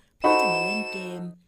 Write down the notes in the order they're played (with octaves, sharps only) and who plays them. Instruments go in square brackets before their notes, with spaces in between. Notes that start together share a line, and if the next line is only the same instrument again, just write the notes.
[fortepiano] D#4 [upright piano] F#4 A4 C5 [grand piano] F#5 B5 C#6 [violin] E7